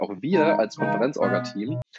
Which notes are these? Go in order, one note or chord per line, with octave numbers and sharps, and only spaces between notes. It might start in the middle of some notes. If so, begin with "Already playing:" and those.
C#3 E3 G#3 D#4
C#3 E3 G#3 D#4
B2 G#3 B3
B2